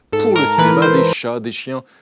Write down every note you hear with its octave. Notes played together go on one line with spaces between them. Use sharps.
G#2 A4
A#4
E3 B4
C5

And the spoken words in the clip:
pour le cinéma, des chats, des chiens,